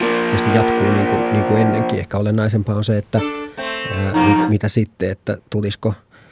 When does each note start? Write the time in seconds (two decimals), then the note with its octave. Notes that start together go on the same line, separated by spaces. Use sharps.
0.01 F3 A#3
3.17 D4 A4
3.57 A3 C4
4.14 F3 G3 A#3 D#4
4.35 F3 G3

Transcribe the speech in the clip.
tietysti jatkuu niin kuin, niin kuin ennenkin. Ehkä olennaisempaa on se, että ää, mit, mitä sitten, että tulisiko